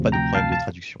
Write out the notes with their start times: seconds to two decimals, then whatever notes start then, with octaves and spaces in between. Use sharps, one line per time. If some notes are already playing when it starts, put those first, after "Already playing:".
Already playing: D2 C3 F3
0.12 G5 A#5
0.34 F5 A5
0.52 A5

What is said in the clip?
pas de problème de traduction.